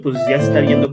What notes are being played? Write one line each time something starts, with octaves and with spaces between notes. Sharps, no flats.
E5
D5
A2 C5
B3 D5